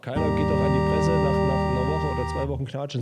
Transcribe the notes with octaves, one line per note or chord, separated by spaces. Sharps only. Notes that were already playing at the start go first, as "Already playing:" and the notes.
D#2 G#2 D#3 G3 G4 A#5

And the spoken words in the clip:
Keiner geht doch an die Presse nach, nach einer Woche oder zwei Wochen Knatsch und